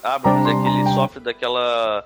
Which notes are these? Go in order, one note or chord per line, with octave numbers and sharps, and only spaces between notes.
C3 G3 D4 A#5
C6
A#5
G5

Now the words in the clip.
Abrams é que ele sofre daquela.